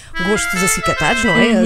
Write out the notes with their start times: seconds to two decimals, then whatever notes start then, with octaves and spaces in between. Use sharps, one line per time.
0.15 E4
0.35 F5
0.56 A4
0.83 E5
0.97 C5
1.25 B5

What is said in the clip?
gostos acicatados, não é?